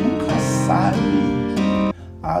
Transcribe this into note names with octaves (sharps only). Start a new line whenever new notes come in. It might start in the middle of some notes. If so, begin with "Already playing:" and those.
Already playing: D3 F#3 A3 D#4 F#4
C3 D#3 G3 C4
G3 A#3 D4
G3 C4 D#4 F#4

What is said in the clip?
nunca sabe a